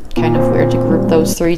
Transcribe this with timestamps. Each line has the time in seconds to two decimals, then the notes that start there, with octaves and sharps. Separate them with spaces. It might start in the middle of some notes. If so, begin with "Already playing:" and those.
0.17 A#2
0.35 C4
0.53 A#2
0.72 C4
0.89 G3
1.07 G3